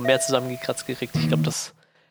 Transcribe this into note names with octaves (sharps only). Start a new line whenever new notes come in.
E5
D#3 A#3 B3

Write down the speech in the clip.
mehr zusammengekratzt gekriegt. Ich glaube, dass,